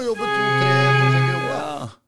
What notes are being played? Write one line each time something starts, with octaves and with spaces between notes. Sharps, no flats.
C3 G#4 G#5 C#7